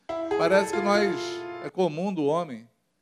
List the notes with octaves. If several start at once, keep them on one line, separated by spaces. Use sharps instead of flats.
E4
G#4
A4
F4
F4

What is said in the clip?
parece que nós é comum do homem